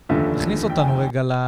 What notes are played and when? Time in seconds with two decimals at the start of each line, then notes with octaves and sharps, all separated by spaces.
0.09 F1 D#2 D3 F3 A3 E5
0.70 G5
0.79 G#5
0.88 G5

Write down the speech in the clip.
תכניס אותנו רגע